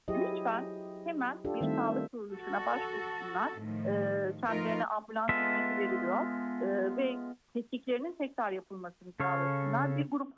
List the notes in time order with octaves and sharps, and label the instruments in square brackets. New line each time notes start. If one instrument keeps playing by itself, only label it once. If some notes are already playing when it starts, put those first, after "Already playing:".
[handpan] F#3 E4 G4 G#4 C5 D#5
D4 F4 G4 A4
D#3 G3 A3 C4 C5 E5
[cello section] F#4 A4
A2 D#3 F3
F3 D#4 F4 A#4 B4
[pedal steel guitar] G#3 B3 F4 A4 E5
C#3 A4 C#5 F5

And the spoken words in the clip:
lütfen hemen bir sağlık kuruluşuna başvursunlar. E, kendilerine ambulans hizmeti veriliyor e, ve tetkiklerinin tekrar yapılmasını sağlasınlar. Bir grup